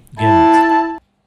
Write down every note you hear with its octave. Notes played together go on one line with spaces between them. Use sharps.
E4 A5